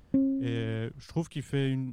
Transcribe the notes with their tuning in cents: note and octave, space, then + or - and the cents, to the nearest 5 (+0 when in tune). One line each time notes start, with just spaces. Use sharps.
C#4 -45